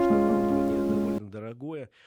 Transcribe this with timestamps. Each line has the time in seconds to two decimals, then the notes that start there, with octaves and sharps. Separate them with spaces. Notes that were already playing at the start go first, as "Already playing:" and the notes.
Already playing: C#4 F4
0.10 G#3
0.30 G#3
0.50 C#4
0.69 F4
0.89 G#3